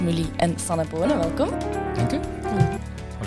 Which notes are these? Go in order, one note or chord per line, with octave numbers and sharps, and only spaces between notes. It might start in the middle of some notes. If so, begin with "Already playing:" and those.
Already playing: C4 D4
C#4 D#4
D#4 F4
G#4
G4
F#4
D#4 F4
F4 G4
F4 G4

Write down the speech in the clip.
Mully en Sanne Bonen. Welkom. Dank u. We